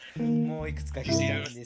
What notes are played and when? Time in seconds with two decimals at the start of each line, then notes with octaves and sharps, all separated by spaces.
0.16 D#3 A#3
0.59 D2
1.06 G2 C3 E4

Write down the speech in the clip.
う、もういくつか聞きたいんですけど。